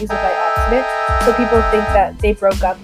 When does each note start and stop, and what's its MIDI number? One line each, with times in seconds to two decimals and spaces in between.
0.10 1.95 69
0.10 1.95 75
0.10 1.95 76
0.10 1.95 79
0.10 1.95 80
0.10 1.95 82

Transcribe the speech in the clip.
use it by accident. So people think that they broke up